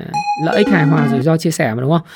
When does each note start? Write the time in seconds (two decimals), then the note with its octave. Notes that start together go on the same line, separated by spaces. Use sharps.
0.14 G#5
0.53 B4
0.66 C#4
0.97 A#3